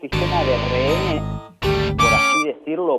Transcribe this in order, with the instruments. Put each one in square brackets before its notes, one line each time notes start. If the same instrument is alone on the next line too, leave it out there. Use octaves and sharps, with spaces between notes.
[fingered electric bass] G#1 [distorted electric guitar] D3 D#3 [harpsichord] D4 F#4
[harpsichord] A2 D#5 A#5
[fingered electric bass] G#1 D2 [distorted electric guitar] G3 A3 [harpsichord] G4 B4
[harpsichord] A3 G5 [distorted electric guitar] C#4 [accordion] D6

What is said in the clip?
sistema de rehenes, por así decirlo,